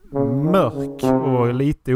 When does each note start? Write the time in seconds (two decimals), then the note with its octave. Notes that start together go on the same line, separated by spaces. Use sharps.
0.14 C#3
0.43 D#3
0.74 C#3
1.03 C3